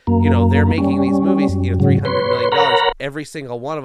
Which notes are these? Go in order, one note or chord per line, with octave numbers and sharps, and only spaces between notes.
F#2 A#3
G3 C#4
F#2
G#2 C#3 F#3
B4 C#5 C6
A#4 C#5 F#5 A#5 B5